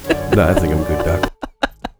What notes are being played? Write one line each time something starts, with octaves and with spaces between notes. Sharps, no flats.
F#2 D3 C#5
D5
C#5
C#5
C#5
F#2 D3 D5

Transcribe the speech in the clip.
No, I think I'm good, Doc.